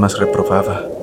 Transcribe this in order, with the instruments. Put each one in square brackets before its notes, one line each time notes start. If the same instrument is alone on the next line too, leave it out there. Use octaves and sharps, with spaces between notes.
[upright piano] G#4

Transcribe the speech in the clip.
más reprobaba,